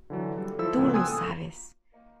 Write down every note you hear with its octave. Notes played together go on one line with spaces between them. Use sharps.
D3 E3 F#3
G3 A4
F3 E4 A4 E6
C#2 A#2 B3
G5 G#5 C6 D#6 E6 F#6
A4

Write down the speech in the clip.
Tú lo sabes.